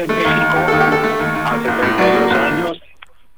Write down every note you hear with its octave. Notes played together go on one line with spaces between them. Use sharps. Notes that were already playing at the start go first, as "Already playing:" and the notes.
A3
D#2
D#2
D#2 G4
A4
D#2
G4
D3 A4
A3
D#2
D#2
A#3
A1
A2
F#3 D5
A#3
A1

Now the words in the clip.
en México hace 32 años